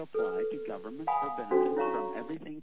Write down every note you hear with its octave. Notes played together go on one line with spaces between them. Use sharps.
A4 B4
F5 F#5 G#5 B5 D#6
C#4 D4 F#4 A4 C5
E4 C#5 F5 A#5 C#6